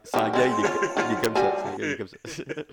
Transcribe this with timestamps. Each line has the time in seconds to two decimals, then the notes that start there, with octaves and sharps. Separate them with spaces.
0.14 D#3 F#3 G4
0.33 G#3 C4
0.65 F4 C#5
0.97 D#3 F#3 F4
1.35 G3 F#4 G#4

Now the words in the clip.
un, gars, il est, co- il est comme ça. C'est un gars, il est comme ça.